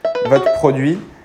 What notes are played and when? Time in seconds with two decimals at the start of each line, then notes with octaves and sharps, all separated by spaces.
0.05 E5
0.15 B4
0.25 A4
0.36 F#4
0.46 E5